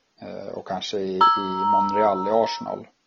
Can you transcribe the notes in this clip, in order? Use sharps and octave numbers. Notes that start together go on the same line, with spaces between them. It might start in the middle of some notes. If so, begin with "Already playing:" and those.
A#5 E6